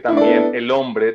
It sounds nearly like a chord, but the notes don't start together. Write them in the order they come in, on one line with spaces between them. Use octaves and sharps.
E4 D4 D5 A4 B3